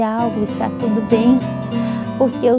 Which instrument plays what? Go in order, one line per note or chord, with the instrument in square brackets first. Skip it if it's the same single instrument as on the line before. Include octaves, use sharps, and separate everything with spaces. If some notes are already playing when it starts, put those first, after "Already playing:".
[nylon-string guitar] G2 D3 F3 E4
C4
G2 D3 F3 C4
E2 D3 G3
E2 D3 G3 A#3
F2 C3 G3
A3
F2 C3 G3 A#3
A2 G3
C4
A2 G3 D4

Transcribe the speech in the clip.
algo, está tudo bem porque o